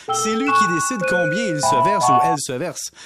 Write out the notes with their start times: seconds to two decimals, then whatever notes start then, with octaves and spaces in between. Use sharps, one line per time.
0.08 A4 G5 E6 G7
0.47 G#5 C#6 F#6 E7
1.01 C5 F#6 D#7
1.63 E5 G5 G#5 B5
2.01 D#5 F#5 A5 C#6